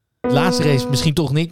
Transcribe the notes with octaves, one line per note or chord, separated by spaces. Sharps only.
B3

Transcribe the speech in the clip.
laatste race misschien toch niet.